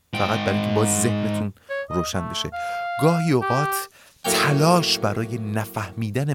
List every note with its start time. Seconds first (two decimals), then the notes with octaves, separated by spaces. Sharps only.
0.13 G#2 G5
1.70 C#5
1.90 D#5
2.15 A3
2.53 F5
3.42 G4
4.25 A2 F#3 A#3 C#5 G5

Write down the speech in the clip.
فقط برای اینکه با ذهنتون روشن بشه. گاهی اوقات تلاش برای نفهمیدن